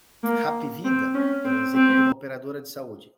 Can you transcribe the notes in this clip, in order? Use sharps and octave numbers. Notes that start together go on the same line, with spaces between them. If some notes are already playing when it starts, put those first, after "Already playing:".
A#3
C4
C#4
C4
C4